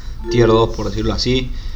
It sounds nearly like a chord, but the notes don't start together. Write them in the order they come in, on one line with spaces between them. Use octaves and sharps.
A3 F4 A4